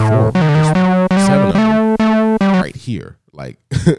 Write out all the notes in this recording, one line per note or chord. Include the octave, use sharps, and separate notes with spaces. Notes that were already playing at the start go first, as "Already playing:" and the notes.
Already playing: A2
F#3
D#3
D3
D#3
F#3
F#3
G3
G3
A3
A3
G3
F#3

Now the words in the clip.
four of them, just seven of them, right here, like